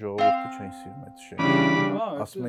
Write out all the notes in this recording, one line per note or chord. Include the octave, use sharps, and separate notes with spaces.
C4 F5
C#3 E3 G3 C#4 D4 B5 D6